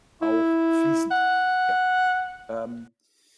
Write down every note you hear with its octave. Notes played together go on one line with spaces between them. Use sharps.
E4
F#5